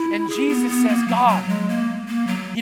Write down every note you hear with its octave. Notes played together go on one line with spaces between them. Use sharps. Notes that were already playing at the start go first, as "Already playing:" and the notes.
Already playing: E4
G#4
B3
B3
A#3
F#3
F#3
G#3
A#3
A#3
F#3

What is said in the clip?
And Jesus says, God, he